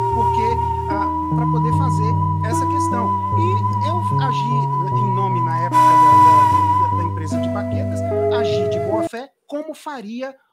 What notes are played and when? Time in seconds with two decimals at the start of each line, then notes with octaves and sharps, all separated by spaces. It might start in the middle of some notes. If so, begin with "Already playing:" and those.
Already playing: A#2 G4 A#5
0.11 E2
0.51 E2
0.91 D#4 B5
1.31 D#3
1.71 G2
2.11 G2
2.51 E4 B5
2.91 G3
3.32 G#2
3.71 G#2
4.11 C#3
4.51 C#3
4.91 B2
5.31 B2
5.71 D#4 B5
6.12 G#2
6.51 G2
6.92 G2
7.31 B3 E5
7.72 G2
8.11 G#4
8.51 A#2
8.91 E4